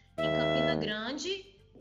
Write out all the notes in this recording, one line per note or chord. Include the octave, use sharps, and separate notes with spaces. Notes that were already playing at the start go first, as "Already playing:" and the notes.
D#2 E5